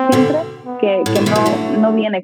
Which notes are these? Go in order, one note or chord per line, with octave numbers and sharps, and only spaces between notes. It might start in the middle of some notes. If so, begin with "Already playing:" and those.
Already playing: C4
B2 D3
B3
A2
B2 D3
C3 E3
B2 D3
D3 F#3 A3